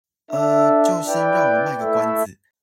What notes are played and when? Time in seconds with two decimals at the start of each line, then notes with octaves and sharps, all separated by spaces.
0.30 D4 A4 E5
1.05 E4 B4 D5 G5
1.79 A3 E4 A4 E5